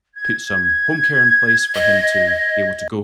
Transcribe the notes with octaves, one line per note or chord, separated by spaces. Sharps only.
G#6
D#5